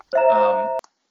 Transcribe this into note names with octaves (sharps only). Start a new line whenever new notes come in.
C5 E5 A#5